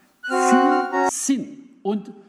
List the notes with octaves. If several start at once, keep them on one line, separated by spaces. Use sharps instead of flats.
F#6
C4 F#4 F6
F#6
F6
C#4 F#4 A#5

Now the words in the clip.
viel Sinn und